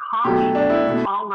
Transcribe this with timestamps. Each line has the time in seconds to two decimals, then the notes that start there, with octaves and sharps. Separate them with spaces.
0.24 B2 F#3 A3 G4
0.55 D4
0.70 E4
0.84 B2 A3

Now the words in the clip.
copied all